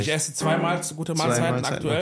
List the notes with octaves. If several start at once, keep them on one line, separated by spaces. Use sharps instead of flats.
D#3 G3 C#4 G4 C#5
C3 D#3 A#3 F4 G#4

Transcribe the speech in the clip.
Ich esse zweimal gute Mahlzeiten, Mahlzeiten, aktuell.